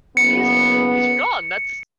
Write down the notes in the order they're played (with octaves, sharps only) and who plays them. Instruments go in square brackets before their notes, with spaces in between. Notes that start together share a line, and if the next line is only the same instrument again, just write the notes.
[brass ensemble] F#1 C#3 B3 [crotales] C#7